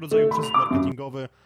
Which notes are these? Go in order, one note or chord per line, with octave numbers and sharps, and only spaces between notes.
A3
B5
F7
D6
F#2